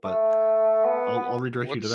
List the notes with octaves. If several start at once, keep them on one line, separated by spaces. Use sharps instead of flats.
A3
B3
B3